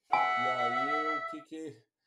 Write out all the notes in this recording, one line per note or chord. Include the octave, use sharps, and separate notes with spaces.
E5 F#5 G#5